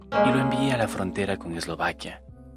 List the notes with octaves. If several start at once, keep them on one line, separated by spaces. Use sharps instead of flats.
G#3 A#3 C#4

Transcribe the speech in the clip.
y lo envié a la frontera con Eslovaquia,